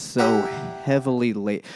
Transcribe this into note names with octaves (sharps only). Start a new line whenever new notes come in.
E4 G4 E5 F#5 A#5